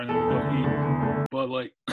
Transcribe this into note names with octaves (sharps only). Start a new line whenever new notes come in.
E2 A4
D3 A3
E2
D3 A3
E2
D3 A3